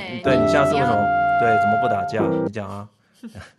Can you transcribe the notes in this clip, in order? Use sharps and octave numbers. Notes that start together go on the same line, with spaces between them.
F2 D3 G3 D4 G4 E5
F5
E3 G3 C4 G4 A#4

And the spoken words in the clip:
你，对你下次为什么对怎么不打架？你讲啊。